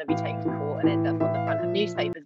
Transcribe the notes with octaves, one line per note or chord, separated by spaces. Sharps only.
A2 E3 F5
A2 E3
A2 E3
A2 E3 E5
F5
E5
A#2 F3
A#2 F3